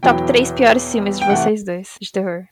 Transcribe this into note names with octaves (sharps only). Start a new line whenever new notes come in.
E2 B2 F#3 B3 E4 G5
G5
C3 E3 A3 F#5